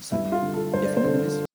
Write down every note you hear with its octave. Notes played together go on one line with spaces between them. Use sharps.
G2 E4
F4
D3
A4
G2 C5
D5
C5
D3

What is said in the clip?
sale. Y a final de mes,